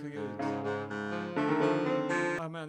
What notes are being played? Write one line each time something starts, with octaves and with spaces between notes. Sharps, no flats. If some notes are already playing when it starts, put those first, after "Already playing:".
Already playing: D3
G#2
G#2 C#3
G#2
G#2
F3
D3 A3
D#3
D3 F3
C4
F3